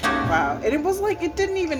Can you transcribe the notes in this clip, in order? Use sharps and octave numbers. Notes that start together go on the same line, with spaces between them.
G#3 A#3 C#4 D#4 F#4 G4